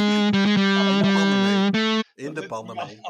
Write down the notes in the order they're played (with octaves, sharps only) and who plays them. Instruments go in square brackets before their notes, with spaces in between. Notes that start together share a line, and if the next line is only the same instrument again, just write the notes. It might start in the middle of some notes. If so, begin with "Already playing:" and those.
Already playing: [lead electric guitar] G#3
G3
G#3
G3
G3
A3